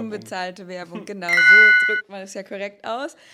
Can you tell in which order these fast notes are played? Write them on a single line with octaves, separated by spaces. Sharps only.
C7 B6 F#6